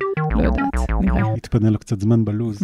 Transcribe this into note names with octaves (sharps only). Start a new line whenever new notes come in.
G4
D#3
A1
B1
C#4
B1
A1
B1
A2